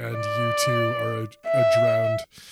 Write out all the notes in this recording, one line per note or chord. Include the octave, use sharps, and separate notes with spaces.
D5
E5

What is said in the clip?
end. You two are a, a drowned